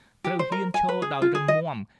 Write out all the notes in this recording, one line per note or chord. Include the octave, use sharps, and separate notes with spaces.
G4
C5
A#4
G#5
B4
G#4
F4
G#4
D#5